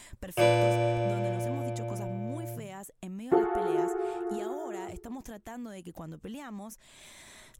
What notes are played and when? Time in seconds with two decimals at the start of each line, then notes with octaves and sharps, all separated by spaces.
0.38 A#2 D4 B4
3.32 F4 F#4 G#4 A4